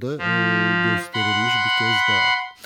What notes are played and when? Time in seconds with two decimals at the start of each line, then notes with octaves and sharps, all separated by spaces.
0.19 F3
1.13 F#5 B5 C6